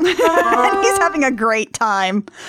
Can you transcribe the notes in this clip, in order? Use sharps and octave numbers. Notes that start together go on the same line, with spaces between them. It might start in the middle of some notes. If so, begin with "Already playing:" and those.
E4
F4
A#3
B3
G4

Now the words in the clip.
and he's having a great time.